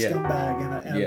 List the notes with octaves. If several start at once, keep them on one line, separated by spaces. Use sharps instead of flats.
G4
E2 F#4
F#4